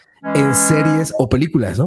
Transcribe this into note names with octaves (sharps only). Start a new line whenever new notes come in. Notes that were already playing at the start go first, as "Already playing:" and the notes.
E3 G#3 C#4